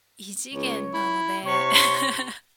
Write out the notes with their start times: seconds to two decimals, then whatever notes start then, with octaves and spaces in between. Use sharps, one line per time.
0.54 C#2 C#5
0.94 E4
1.46 C3 C#5 C#6
1.76 C6